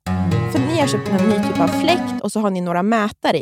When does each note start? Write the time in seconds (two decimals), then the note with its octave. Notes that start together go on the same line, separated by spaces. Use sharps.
0.06 F#2
0.31 A#2
0.56 B2
0.81 C#3
1.06 G#3
1.19 F#3
1.30 G#3
1.43 C#4
1.55 C#4
1.67 D#4
1.72 C#4
1.89 B3